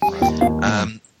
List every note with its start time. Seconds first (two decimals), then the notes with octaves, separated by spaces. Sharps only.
0.02 G3 G#5
0.21 D#2 G5
0.41 D#2 F5